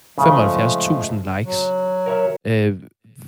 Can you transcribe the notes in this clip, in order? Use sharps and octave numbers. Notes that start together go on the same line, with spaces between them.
C#3 F3 G#3 A3
F#3
A#4 C#5 E5